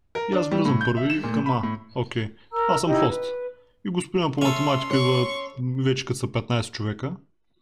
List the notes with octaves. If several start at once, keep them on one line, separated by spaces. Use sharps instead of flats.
A#4
D4
G3
A2
G6
E5
E7
A#2
B5
A2
A#4 A#5 E6
D#4 E4 G4 D#5
B4
C#4 A4 E5 C6
C#5 C#6 C#7